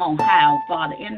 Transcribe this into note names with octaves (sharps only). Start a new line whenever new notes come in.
A5